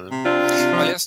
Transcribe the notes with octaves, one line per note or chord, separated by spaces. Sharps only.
C3
C4 D4 F4
C3
C3
F3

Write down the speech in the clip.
né? Aliás,